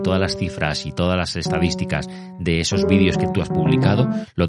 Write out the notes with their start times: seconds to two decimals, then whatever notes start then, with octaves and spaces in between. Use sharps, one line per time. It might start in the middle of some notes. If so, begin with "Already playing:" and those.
Already playing: G3
1.45 F#3
2.72 G3
2.83 G#3
2.92 G3
3.14 F#3
3.50 F#3
3.66 C3
3.82 F3
3.97 A3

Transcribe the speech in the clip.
todas las cifras y todas las estadísticas de esos vídeos que tú has publicado, lo